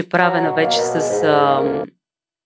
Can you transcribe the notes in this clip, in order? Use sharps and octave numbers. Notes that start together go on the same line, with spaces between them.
F#3
B2
A#3
B2
G#3
G#2
A#3
D2